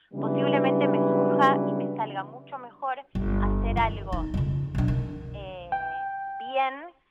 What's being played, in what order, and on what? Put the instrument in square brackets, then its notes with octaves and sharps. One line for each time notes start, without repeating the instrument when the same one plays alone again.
[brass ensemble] C#3 E3 F#3 G3 B3 D4
[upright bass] G1
D#3
D#4
F2 C#3
B1 D4
D#3
[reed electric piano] G5